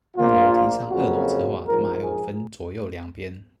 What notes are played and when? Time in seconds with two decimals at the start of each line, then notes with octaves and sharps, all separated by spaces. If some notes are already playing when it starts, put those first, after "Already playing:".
0.16 A#1 A#2 F3 A#3 F4
0.90 F2 C#3 F#3 A#3 F#4
1.65 A#1 G#2 F3 A#4
2.02 G#4